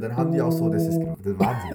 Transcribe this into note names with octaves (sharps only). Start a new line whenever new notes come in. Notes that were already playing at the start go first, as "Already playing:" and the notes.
E3